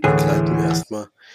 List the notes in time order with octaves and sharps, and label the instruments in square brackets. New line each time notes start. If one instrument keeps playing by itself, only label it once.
[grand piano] D2 A2 [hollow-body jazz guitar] E3 G#4